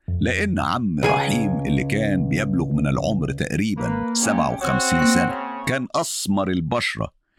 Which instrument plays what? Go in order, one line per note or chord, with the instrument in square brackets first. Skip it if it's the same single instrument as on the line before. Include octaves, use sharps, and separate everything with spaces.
[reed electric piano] F2
[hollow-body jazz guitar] C#2 G#4 G#5
[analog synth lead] A#3 [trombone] B4
[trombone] A#2 [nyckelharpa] C#4 G4
[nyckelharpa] C4 [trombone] F#4 [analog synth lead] C#5
[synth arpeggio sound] A#3 F#5
[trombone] C#3 [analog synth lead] C#5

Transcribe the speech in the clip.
لأن عم رحيم اللي كان بيبلغ من العمر تقريبا 57 سنة كان أسمر البشرة.